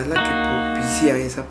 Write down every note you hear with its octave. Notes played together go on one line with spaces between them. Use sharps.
A#3 D#4 F#4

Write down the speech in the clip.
es la que propicia esa